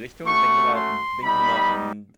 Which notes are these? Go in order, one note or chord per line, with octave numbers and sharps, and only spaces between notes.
A3 C#4 F#4 C#6
C6
G3 B3 D#4 B5